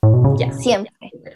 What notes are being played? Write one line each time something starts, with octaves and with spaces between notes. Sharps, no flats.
A2
B2
C#3